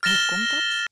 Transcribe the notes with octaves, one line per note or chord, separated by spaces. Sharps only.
F6 A6 A#6 E7 G7